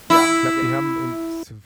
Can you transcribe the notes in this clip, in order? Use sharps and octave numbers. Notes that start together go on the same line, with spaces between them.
E4